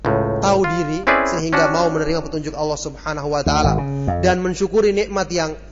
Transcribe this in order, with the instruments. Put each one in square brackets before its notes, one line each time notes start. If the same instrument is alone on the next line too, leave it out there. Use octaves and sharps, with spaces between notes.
[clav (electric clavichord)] C#2 A2
F4
C4 C#4 E4 G#4 B4 D5
C#4 D4 F#4
[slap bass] D2
G#1
C#3
F2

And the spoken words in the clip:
tahu diri sehingga mau menerima petunjuk Allah Subhanahu wa taala dan mensyukuri nikmat yang